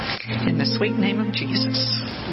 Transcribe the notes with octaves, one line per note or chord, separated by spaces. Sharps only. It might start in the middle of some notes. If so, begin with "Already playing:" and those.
A#2 A3 C4
A#4
A#2 A3 C4
C5